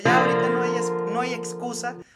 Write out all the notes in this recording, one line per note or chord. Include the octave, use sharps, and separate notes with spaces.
D3 F3 A#3